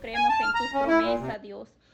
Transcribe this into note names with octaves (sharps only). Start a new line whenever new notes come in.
G#5
A5
F6
A#5
C#4
E4
A#2
C3